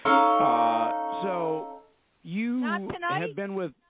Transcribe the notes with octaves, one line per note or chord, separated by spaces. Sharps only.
C#4 D#4 A4 F5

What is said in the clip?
Uh, so you have been with